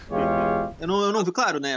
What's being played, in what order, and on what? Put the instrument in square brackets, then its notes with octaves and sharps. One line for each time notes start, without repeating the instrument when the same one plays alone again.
[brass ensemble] E2 G#3 F4 G4 C#5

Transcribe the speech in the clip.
Eu não, eu não vi, claro, né?